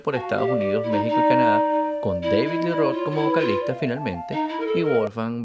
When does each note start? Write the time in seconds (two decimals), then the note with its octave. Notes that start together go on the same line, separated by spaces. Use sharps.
0.12 F#4 F5 A5
0.36 G4
0.48 D5
0.60 G4
0.83 E4
0.91 D#4
1.08 D#4
2.22 E4 D5
2.40 D#5
2.46 E4
2.57 D#5
2.69 E4
2.75 D5
2.92 F4 C#5
3.11 F4
3.15 E4
3.27 B4
3.39 F4
3.62 D5
3.71 F5
3.80 E5
3.97 A5
4.14 F5
4.32 D#4 D#5
4.49 E4
4.59 A#4
4.66 A4
4.84 A#4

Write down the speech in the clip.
por Estados Unidos, México y Canadá con David Lee Roth como vocalista finalmente y Wolfgang